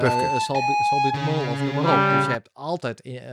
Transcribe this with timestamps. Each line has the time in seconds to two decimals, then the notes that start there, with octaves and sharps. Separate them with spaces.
0.06 A5
0.55 G#5
1.14 C#3
1.86 G3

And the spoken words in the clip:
eh, pufje. salbu- salbutamol of noem maar op. Dus je hebt altijd eh,